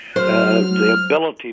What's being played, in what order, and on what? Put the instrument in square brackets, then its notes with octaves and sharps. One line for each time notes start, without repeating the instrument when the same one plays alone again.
[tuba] F#3 [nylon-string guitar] C5 [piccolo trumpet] F6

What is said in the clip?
uh, the ability